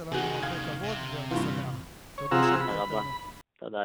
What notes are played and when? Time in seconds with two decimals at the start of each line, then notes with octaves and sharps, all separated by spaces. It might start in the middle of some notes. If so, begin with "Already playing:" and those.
0.12 C3 D#4 F#4 G#4
0.43 F5 G#6
0.83 C3
1.31 G2 E3 F4
2.18 C#5
2.31 C3 F4 G#4 F#5 A#5 E6
2.60 B5